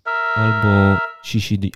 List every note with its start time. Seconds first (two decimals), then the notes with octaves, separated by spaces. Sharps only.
0.06 A#4 E5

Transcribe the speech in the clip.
albo shishidi